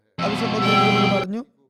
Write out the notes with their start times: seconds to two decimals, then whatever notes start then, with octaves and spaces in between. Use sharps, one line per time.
0.19 F2 B2 E6
0.61 G3 G#4 G5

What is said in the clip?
അഭിസംബോധന ചെയ്തുകൊണ്ട് പറഞ്ഞു